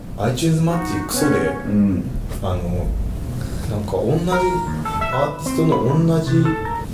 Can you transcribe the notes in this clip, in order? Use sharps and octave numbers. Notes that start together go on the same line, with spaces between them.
D#4 F#4
B3 C#4 C#5
D1
A#4
D#2
A4
E5
B4
C4
B5
C#2
C3
A4
A#4